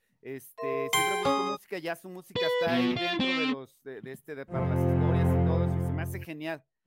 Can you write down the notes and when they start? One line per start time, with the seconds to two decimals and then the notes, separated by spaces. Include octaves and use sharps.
0.58 A#4 E5 C6
0.93 G#4 G5 C6
1.25 C#4 D#6
2.36 B4
2.68 B2
2.96 F4
3.20 C4
4.51 F2 C3 F3